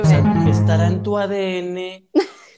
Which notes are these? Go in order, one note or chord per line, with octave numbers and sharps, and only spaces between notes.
D#3
G#2
G#3
E3
G#2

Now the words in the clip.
O sea, ¿estará en tu ADN eh,